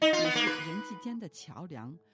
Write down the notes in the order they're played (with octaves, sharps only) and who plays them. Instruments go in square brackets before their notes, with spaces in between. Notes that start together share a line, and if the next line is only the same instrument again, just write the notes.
[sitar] D#4
F4
B3
A#3
B4